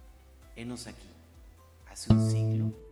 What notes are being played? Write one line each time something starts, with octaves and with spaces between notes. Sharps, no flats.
A2 A3